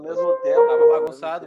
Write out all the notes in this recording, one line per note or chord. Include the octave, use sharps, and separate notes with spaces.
C5
A#4